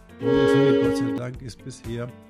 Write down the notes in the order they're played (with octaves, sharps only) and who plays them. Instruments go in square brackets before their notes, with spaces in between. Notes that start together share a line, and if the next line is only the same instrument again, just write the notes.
[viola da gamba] C#4 [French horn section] G#4 A#4